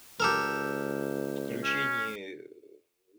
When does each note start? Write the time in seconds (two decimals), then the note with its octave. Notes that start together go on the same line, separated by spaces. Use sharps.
0.20 C#2 G4 A4 A#4
1.63 C#4